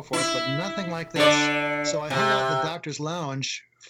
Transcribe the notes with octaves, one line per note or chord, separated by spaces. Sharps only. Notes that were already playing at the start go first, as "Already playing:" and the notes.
E4
D3 D5
C3